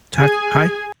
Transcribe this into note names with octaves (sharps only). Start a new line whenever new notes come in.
G#4 G#5